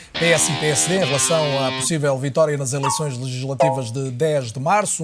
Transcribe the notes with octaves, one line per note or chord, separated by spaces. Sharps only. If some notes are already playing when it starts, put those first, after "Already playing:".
D#2
C3
A5 A#5 C#6
C5 E5 G#5 A#5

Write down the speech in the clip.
PS e PSD em relação à possível vitória nas eleições legislativas de 10 de março,